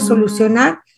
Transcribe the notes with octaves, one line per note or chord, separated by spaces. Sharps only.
G#3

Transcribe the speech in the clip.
solucionar